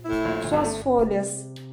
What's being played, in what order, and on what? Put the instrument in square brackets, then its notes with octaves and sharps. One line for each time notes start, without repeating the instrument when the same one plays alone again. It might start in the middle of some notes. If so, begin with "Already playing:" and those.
[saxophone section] A2 E4
[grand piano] A#1
G1 G2 A4
A3